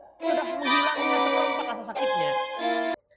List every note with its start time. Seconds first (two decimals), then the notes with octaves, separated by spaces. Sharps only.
0.23 E4 F4
0.62 B5 D6 D#6 G6 A6 A#6
0.96 C#4 D#4 B4 F#5 B5 D6
1.96 C5 G#5 C6
2.58 A#3 E4 F4 A6